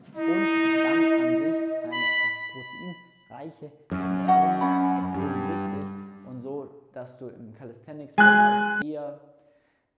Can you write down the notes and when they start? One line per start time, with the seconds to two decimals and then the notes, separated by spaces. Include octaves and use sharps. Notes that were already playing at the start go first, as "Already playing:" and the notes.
0.15 D#4 E4 D#5
1.92 B5
3.91 F#2
4.28 F#4 D#5 F#5
4.61 C#4 F#5 B5
5.15 G2
8.18 G#3 G#5 F#6